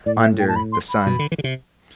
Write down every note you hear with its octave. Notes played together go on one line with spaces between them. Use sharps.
A2 D5
E5
G5
A5
B5
C6
B5
B2
D3
E3
D3
C3